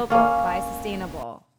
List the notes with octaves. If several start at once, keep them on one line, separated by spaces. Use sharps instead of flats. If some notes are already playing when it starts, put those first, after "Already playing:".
A#3 C#4